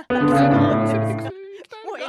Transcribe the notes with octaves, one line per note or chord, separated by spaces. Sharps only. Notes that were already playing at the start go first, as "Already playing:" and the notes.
B3
D3
C#3
D4
A2